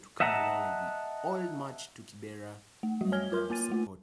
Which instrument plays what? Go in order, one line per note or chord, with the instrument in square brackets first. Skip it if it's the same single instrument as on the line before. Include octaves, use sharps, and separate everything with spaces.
[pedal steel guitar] D#5 E5 F#5 A5 A#5
[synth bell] A3
F#3 G3 F#4
C#5 G#5 F6 G#6 G7
F4 A#4 C6 F6
A#3 F4 G#5 A6 D#7
A3 F4